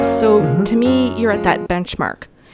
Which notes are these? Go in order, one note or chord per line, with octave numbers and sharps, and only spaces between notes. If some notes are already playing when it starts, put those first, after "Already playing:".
Already playing: F#2 A#3 C#4
F3 G#3
F#2
F3 G#3